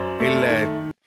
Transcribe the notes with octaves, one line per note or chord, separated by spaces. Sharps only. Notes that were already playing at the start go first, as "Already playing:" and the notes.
Already playing: F#2 C5 D5
A3
D#3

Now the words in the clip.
el,